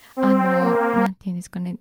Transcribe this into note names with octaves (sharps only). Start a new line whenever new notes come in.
C4
A#3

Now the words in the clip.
あの、なんていうんですかね、